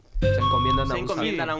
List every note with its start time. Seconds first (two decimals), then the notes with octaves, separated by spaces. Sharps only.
0.22 G1 C5
0.41 C#6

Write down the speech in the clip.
Se encomiendan a se un encomiendan santo.